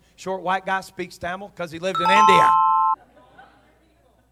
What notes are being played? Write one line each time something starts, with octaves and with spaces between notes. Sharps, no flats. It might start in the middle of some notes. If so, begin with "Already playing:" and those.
E6
A5
C6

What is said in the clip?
short white guy speaks Tamil because he lived in India.